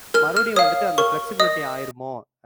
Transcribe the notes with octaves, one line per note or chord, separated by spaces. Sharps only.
A#4 F6
F6
C#5 F5 D#6
A#4 C#6
D#5 D#6